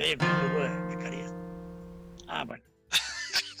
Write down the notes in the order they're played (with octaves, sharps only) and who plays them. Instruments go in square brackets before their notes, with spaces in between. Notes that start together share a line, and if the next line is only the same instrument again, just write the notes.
[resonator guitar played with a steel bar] D#3 F3